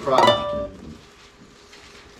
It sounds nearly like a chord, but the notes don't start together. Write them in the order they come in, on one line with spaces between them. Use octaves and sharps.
A#5 B5 D5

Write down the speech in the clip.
Christ.